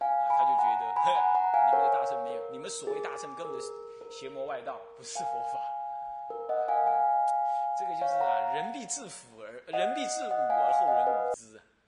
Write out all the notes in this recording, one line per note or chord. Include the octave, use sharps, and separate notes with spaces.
F5 G#5
G#5 B5
F#5 A#5
G#5 B5
F#5 A#5
F#5 A#5
F5 G#5
A#4 C#5
A#4
G#4
A#4
A#4
F5 G#5
A#4
D#5 F#5
F5 G#5
F5 G#5
C#5 F5
F#5 A#5
D#5 F#5
D#5 F#5
F5 G#5
F5 G#5
D#5 F#5
B4 D#5